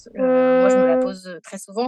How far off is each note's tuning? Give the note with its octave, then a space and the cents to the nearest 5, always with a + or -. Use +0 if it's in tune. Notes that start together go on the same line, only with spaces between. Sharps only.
C4 -35